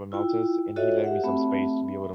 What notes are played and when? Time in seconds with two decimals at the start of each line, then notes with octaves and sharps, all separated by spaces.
0.12 E4 F4 G5
0.76 F4 F#4 A4 C#5 D#5 E5
1.04 G4 E5 F#5
1.24 A3 C4 E5 B5